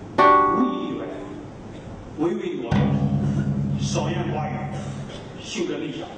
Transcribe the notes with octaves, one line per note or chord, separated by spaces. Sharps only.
D4 F#4 G4
G1 C#2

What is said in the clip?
无一例外，唯唯诺诺，少言寡语，性格内向。